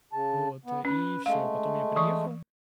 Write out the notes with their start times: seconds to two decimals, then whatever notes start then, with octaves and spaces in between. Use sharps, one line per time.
0.13 C#3 A5
0.65 B3
0.85 C#4 B4
1.26 G#3 A3 F5
1.96 E3 C#6